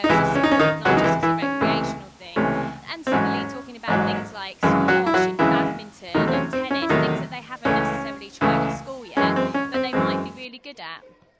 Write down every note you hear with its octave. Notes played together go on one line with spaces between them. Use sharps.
D#4
C#2 C3 E3 G#3 E4
C#4
D#4
C#4
D#3 D#4
C#2 C3 E3 F#3 G#3 F#4
D#4
E3 E4
E3 E4
C#4
C#2 C3 E3 A3
C#2 C3 E3 A3 C#4
C4
A1 G#2 F#3 C#4
A1 G#2 F#3
G#1 F#2 C#3 E3 G#3
F#3 F#4
E4
F#3 F#4
G#1 F#2 C#3 E3 G#3 E4
E2 C3 D#3 F#3 A3 D#4
C4
C#4
C4
C#4
E4
E2 C3 D#3 F#3 A3 D#4
C#2 C#3 E3 A3 C#4
C#2 C#3 E3 A3
F#2 E3 G#3 C#4
C4
C#4
C4
F#2 E3 G#3 C4